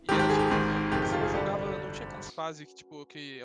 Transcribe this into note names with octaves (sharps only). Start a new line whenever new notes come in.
G#1 G#2 D#3 G4
G4
G#4
G4
G#1 G#2 D#3
G1 F2 C3 D#3 G#3 G4
G4
F4
G#4
D3 G3 G4